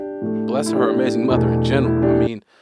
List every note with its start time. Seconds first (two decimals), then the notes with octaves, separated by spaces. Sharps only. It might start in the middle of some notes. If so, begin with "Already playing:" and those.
Already playing: D4 G4
0.22 A2 A3
0.66 E4
0.75 D4 G4
1.30 E2 B2 A3
1.85 E4
1.97 E4
2.02 D4 G4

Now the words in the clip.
bless her amazing mother in general. I mean,